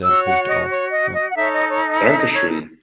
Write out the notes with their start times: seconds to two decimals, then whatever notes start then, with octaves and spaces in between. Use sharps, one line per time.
0.03 F#4 C#5 E6
0.25 F#5
0.47 D#5
0.69 C#5
0.91 D#5
1.14 D#5
1.30 F#5
1.35 D#4 A4 C#5 E5
1.52 D#5
1.69 C#5
1.85 D#5
2.02 E5
2.18 D#5
2.34 C#5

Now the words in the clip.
der Punkt auch. Dankeschön.